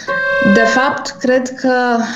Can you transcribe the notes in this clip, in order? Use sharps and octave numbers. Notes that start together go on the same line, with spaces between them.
C5 C#5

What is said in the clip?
De fapt, cred că